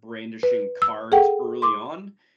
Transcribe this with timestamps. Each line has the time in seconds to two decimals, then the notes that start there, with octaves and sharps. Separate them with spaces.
0.43 B4
0.82 E6
1.12 G#4 A4 F#5 G5
1.62 C6 D6